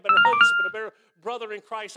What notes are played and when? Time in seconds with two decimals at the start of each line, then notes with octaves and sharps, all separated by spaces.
0.09 E6
0.17 F6
0.25 A#5
0.33 D6
0.41 F6